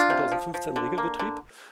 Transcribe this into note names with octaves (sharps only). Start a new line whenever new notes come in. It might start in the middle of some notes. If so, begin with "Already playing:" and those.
Already playing: D4 F4
C3
F3
F3
D3
A#3
D3